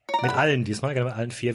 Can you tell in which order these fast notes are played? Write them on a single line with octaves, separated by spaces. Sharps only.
C#5 A#5 D5 F#5 B5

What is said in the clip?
mit allen diesmal, genau, mit allen vier.